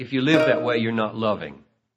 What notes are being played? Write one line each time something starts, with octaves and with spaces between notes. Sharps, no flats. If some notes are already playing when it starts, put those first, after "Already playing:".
D#4 A#4 C#5 E5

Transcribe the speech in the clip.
if you live that way, you're not loving.